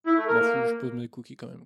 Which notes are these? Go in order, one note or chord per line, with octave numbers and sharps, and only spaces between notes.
E4
A3
A#4
A#3